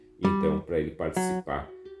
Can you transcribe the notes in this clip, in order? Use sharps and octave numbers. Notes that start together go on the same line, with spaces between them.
G3
F#3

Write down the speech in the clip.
então, para ele participar